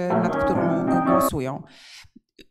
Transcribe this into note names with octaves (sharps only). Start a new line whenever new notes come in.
D#2 A#2 F#3 A3
D#3 C#4
G#2 C3 D#3 F3 G3
C4 D#4 D#5 G5
C4 E4 G#4 C#5 D5 E5